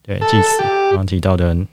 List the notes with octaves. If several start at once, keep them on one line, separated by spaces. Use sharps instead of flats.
A4
G4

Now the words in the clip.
对，继此刚刚提到的